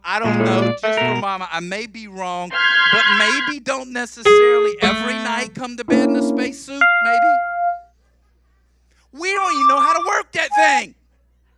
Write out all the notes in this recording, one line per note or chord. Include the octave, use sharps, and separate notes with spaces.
A#2 G#3
A2
D5
A3
B2 A#4
C6 F6 G6 G#6 B6
G#4
A3
A#3 C#4 D4 E4
F5
D6
G#5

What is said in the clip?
I don't know. Just for mama, I may be wrong but maybe don't necessarily every night come to bed in a spacesuit, maybe. We don't even know how to work that thing.